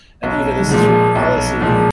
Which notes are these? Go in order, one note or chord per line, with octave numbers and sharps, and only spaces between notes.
B1
A#2 F3 G#3
B1
A#2 F3 G#3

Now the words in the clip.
and Eva, this mm-hmm. is your mm-hmm. policy